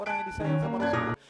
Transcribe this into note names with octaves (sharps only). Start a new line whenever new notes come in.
G#5 A5 F#6 D7
D#3 C#4
A#3
F#2 D5 A5 F#6 G#6
B1 A#2 D6 D#6 F6 A#6